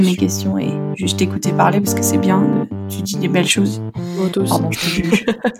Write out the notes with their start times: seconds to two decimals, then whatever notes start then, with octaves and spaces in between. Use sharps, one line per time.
0.18 G2
0.60 D3 G3
1.03 G2
1.44 D3 G3
1.87 G2 A#3 D4
2.29 D3 G3
2.71 G2
3.13 D3 G3
3.55 A2
3.98 F3
4.40 A2 C4
4.82 F3